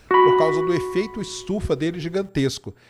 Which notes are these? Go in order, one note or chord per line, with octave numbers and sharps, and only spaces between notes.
F#4 B5